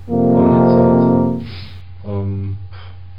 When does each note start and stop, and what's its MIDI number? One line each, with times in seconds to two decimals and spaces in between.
0.10 1.44 41
0.10 1.44 48
0.10 1.44 58